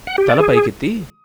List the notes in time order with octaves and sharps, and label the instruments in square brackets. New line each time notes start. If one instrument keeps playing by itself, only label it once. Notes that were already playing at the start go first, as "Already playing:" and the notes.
[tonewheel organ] F#5
G4
D5
G#4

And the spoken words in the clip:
తల పైకెత్తి